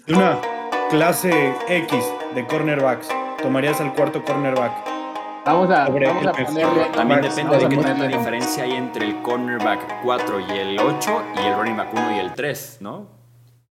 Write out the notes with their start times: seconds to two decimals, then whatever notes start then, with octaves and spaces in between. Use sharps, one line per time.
0.13 D4 F#4 B4
0.43 A#3
0.72 D4 F#4 B4
1.01 A#3
1.32 D4 F#4 B4
1.60 A#3
1.90 D4 F#4 B4
2.20 D#3
2.50 G3 C4
2.79 D#3
3.09 G3 C4
3.38 D#3
3.67 G3 C4
3.97 D#3
4.27 G3 C4
4.56 G#3
4.86 C4 D#4
5.15 G#3
5.46 C4 D#4
5.76 G#3
6.05 C4 D#4
6.34 G#3
6.64 C4 D#4
6.93 A#3
7.23 D#4 F#4
7.53 A#3
7.82 D#4 F#4
8.13 A#3
8.41 D#4 F#4
8.71 A#3
9.00 D#4 F#4
9.30 G#3
9.60 B3 D#4 F#4
9.89 G#3
10.18 B3 D#4 F#4
10.49 G#3
10.78 B3 D#4 F#4
11.07 G#3
11.37 B3 D#4 F#4
11.66 G3
11.96 B3 D#4 G#4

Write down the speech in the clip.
de una clase X de cornerbacks, tomarías al cuarto cornerback. Vamos a, vamos a ponerle También depende vamos de qué tanta nombres. diferencia hay entre el cornerback 4 y el 8 y el running back 1 y el 3, ¿no?